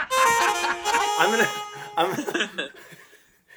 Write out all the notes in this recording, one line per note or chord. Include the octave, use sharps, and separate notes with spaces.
C5
A#4
F4
G#4
F4
G#4
A#4
G#4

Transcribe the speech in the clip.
I'm gonna. I'm.